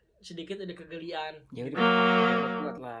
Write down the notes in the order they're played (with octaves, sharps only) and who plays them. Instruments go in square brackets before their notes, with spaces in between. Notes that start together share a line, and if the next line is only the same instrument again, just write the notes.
[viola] F#3 A#3